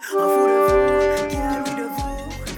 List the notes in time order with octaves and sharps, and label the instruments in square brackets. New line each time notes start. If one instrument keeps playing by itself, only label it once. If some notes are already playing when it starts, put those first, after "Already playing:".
[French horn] D4 [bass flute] G4
[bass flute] C#4